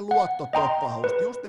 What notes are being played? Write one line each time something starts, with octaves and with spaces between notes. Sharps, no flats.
F#5
D#5 G5 A#5 C6
B4